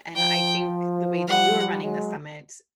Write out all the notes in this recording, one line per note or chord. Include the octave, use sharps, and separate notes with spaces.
F3 G5
F3 G3 F#5
F#3 G#3